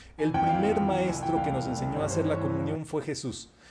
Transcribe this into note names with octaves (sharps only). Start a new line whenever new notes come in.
E3 G#5
F2 G5
E3 F5
F2 G5
E3
E3
C2 G#5
E3 G5
C2 F5
C2
C2
C2
G2 C#5
E3 C5
E3 C#5
E3